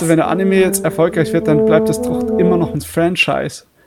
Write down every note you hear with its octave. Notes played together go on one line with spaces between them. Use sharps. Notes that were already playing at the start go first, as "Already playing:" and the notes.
A3
G3
A3
A3
B3
A3